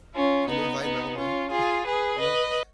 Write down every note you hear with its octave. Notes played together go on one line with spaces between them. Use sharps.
C#4 F4
B3 D#4
B3 D#4
C#4 F4
F4 G#4
G#4 B4
B4 D#5